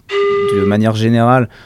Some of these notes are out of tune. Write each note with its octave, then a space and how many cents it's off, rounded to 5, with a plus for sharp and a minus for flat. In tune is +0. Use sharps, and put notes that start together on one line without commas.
G4 +45